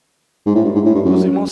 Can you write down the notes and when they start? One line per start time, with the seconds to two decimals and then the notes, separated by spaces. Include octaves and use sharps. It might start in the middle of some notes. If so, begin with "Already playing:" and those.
0.46 G#2
0.55 A2
0.65 G2
0.75 G#2
0.85 A2
0.95 G2
1.05 F#2